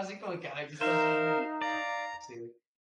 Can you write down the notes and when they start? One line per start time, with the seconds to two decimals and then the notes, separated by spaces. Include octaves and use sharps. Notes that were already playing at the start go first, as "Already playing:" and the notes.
0.81 D#4 A#4 C5 E5 F5
1.62 D5 F5 A#5